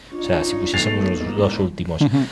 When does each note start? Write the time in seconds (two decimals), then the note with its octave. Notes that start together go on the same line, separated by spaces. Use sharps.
0.12 D4 D#4 F4 C#5
0.74 F#3 A3 B3 D#4 A6 C7 F7
1.17 G#2 A#3 E4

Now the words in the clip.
O sea, si pusiésemos los dos últimos.